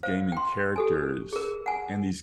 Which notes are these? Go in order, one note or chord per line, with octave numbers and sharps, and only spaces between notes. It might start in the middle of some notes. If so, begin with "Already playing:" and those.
C5 F5
G5 C6
G4 A4 G#5
G#4 A#4
F#5 G#5